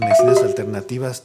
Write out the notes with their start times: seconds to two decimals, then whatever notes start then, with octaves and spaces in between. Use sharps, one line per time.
0.02 F5
0.11 E5
0.19 F#4
0.28 G4
0.37 D#5